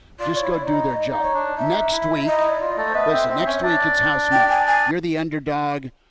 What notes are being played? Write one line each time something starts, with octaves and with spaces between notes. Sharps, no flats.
F4 D5
C#5
E4
D5
D#4 D#5
D#5
D5
D#4
C#5
D4
D#4 E5
E4
D#4 D#5
E4
D5
F4
D#5
A3 A4
C5
B3 B4 E5
C4 C5
C4 C5
C#4 C#5
D4 D5
G5
G#5
G#5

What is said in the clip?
just go do their job? Next week, listen, next week it's house money. You're the underdog.